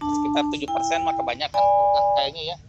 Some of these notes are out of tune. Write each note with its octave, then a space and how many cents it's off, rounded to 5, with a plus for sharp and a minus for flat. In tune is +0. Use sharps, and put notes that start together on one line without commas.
D4 +10 A5 +5
E4 +0 G5 +35
D5 +0 G#5 -30 B5 +0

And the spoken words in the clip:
Sekitar 7% maka banyak kan kayaknya ya.